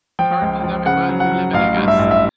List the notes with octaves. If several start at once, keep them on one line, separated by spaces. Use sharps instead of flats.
F3 G5
C#2
F3
C#3 F#5
F#3
F#5
F#3
A1 F5
G2
E5
A1
E5